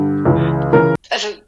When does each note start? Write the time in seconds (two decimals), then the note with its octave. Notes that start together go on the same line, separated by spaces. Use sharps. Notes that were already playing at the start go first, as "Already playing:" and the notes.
Already playing: G2 D3 G3
0.25 C#2 C#3 E3
0.72 C#3 E3 A#4